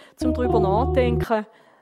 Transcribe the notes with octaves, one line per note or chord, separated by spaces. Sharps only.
D#2 D#4
F#4
D#3 F4
D#2 F#4
D#3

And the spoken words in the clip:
zum darüber nachdenken,